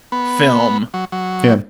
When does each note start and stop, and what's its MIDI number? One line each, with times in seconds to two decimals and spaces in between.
0.12 0.78 59
0.94 1.05 54
1.12 1.54 54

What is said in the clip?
film. Yeah.